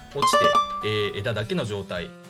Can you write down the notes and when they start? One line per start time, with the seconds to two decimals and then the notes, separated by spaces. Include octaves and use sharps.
0.22 C6
0.33 D5
0.44 D5
0.55 D6